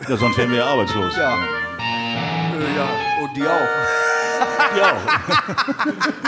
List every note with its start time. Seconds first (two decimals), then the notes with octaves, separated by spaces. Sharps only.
0.19 C6
0.36 D5
0.48 A#4
0.67 A#5
0.88 A4
1.01 A4
1.14 F#5
1.28 C6
1.41 A#4
1.53 D5
1.79 A#2 A#5
2.15 D3 E3
2.60 C#3 F#3
2.84 A4
3.00 G#5
3.40 A#4 D5 D#5 F#5 F6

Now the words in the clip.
Ja, sonst wären wir ja arbeitslos. Ja. Äh, ja, und die auch. Die auch.